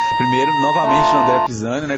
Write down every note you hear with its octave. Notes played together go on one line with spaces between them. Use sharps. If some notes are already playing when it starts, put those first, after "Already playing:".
Already playing: A#5
A3 D4 F4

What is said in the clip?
Primeiro, novamente do André Pisani, né?